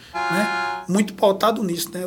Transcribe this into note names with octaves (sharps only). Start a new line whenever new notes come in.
F#3 F4 G#5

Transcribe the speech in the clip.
né? Muito pautado nisso, né?